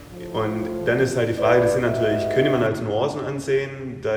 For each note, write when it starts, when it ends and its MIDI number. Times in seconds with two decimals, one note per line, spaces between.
0.12 1.22 45
0.12 1.22 53
1.38 1.75 71
1.38 1.75 74
1.86 2.65 66
1.86 2.65 67
1.86 2.65 71
1.86 2.65 75
1.86 2.65 76